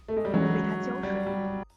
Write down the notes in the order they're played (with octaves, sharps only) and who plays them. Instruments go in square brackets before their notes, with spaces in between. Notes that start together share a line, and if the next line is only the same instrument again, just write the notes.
[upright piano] A3
G#3
G3
[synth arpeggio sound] E3 G#3 C#4 [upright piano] F#3
[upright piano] G3
G3